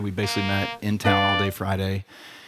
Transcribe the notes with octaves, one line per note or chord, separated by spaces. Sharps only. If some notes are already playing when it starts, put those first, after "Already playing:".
A#3
D4 B4 D5 F5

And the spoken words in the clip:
We basically met in town all day Friday.